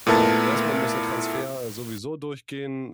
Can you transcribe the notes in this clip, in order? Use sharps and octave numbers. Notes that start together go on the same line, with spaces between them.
A#2 A3 B3 E4 A#4 A5